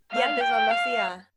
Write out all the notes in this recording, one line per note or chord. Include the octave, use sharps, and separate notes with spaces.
F5
G5
F5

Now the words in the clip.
¿Y antes no lo hacía?